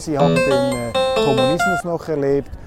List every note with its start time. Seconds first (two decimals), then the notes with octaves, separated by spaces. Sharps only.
0.20 E2
0.36 C5
0.51 C#4
0.72 C6
0.95 C4
1.16 A3
1.38 C4
1.60 F5